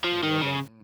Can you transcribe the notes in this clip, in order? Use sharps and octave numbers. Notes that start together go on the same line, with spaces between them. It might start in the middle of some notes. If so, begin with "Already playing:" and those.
F3
D#3
C#3